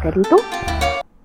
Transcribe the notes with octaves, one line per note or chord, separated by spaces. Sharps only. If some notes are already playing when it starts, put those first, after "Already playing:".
A4
G4
F4 G4
E4
C#5 F5 D6